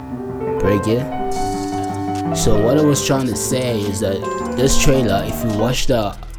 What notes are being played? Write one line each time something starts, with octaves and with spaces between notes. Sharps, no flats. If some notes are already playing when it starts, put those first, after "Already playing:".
Already playing: C2
B2
G4
C2
A4
C2
B4
C2 C5
C2
D#5
C2
F#5
G3
G2 F#5
G2
G2 F#5
G2
G2 F#5
E3
E5
G3
D#5
G2
B4
G3 C5
G3
G3
A2
A2
A2
A2
G3
F#3 C5
D#2
B4
D#2
C5
D#2
E5
D#2 D#5
D#3
E5
D#2 E5
D#5
D#2
B4